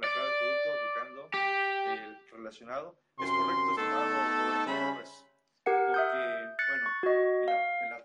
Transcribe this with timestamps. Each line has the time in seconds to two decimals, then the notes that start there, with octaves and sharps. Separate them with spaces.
0.04 D5
1.34 G4
3.19 F#2 C3 A#4 C6
3.77 A3 B3 D#4 A4
4.66 C#3 G3 C#4 C5 E5 B5
5.66 G4 A#4 F#5 C#7
5.94 E5 D#6 G6
6.59 F#6 A6 C#7
6.86 C#6
7.03 F#4 D#5
7.48 F5